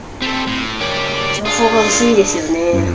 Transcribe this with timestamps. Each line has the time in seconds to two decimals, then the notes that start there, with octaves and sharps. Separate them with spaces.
0.22 G3 C4 A4
0.47 A2
0.81 C#3 G4 A#4 C#5 D5
1.45 D4 F4 G#4